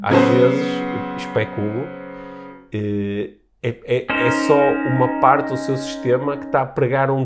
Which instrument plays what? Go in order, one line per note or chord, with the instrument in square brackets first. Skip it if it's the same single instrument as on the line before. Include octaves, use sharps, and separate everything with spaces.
[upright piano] C#3 F#3 B3 C5
[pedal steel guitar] C#4 D#4 A#4 C5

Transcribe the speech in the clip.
Às vezes, especulo, eh, é, é, é, só uma parte do seu sistema que está a pregar um